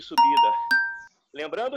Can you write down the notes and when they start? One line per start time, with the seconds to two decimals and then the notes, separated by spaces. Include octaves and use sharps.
0.18 A#5
0.37 A#5
0.71 G6